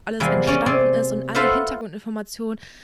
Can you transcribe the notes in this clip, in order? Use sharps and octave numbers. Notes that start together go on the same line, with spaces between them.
E2 C3 G3 G#3 A#3
C#4 D5 D#5
C3 C4 D5 G#5
F4 A4 B4 C5 E5 F#5